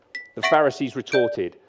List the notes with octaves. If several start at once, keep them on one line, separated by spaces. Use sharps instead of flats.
B6
E5 F#5 C#6 A#6 B6 D7
D5 G6 D7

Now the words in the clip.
The Pharisees retorted.